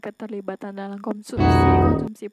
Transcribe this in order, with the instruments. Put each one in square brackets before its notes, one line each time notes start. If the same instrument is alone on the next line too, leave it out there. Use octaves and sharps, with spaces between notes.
[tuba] D#1 [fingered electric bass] C2 F2 G#2 [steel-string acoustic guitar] B2 E4 F#4 [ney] D#4